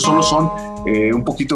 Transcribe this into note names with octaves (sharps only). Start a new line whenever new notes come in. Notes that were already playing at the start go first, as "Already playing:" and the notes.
G#3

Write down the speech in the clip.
solo son eh, un poquito